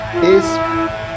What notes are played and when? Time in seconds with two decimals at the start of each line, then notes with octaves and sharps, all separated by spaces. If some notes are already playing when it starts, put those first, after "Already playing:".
0.13 F4
0.22 E4
0.31 F4
0.41 E4